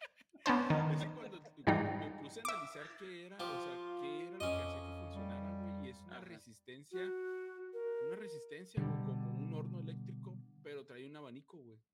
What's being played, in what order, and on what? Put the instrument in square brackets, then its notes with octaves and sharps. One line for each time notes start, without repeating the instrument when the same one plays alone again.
[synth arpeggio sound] B3 C#4 D4 C5
D#3
G#2 E3 G3 D#4
E5 D6
[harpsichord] F3 G4 [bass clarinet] F4
[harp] F2 D6 [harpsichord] C#4 D#5
[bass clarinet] G3
[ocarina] F#4
A#4
[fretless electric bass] B2 D3 G3